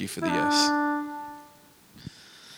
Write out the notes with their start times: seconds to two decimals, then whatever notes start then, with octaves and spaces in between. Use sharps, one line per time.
0.22 E4
0.30 D4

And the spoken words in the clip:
you for the yes.